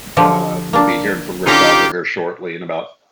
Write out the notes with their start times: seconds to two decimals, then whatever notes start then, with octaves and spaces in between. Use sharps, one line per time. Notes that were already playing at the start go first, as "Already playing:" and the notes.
0.17 D3 F3 G4
0.73 A#3 D4
1.46 D3 C#4 D#4 F4 G4 A#5